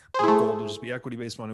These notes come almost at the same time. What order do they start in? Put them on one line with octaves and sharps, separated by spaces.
C5 G#4 E4 A3